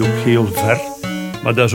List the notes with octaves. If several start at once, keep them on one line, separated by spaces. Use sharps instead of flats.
A#2 A3
C#4
F#3
F4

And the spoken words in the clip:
ook heel ver. Maar dat is